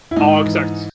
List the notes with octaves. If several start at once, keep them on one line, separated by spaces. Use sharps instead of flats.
E4
G#2 D#4
E3